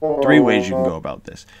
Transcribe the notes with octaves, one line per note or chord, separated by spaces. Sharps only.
D#3
D3
C#3
C3
B2
C3